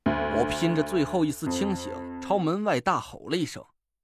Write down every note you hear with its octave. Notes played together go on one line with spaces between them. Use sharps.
D2
F2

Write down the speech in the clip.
我拼着最后一丝清醒，朝门外大吼了一声